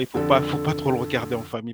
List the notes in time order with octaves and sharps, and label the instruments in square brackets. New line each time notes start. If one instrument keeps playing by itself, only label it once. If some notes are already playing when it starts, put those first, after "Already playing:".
[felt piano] F2 D3 A4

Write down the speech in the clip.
il faut pas, faut pas trop le regarder en famille